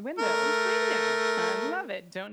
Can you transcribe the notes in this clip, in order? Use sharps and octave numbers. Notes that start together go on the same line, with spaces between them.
A3 A#4